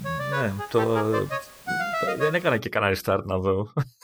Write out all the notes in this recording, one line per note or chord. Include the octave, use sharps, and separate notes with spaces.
C#5
D5
B4 C#5
G#4
G4 A4
G#4 A#4
C5 D5
C#5 D#5
F#5
F5
E5
D#5 F5
C#5 D#5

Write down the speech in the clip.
ναι, το, δεν έκανα και κανένα restart να δω.